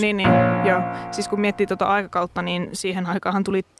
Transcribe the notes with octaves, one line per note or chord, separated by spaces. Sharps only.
A#1 C#4